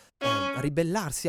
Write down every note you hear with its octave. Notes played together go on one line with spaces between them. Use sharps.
C#4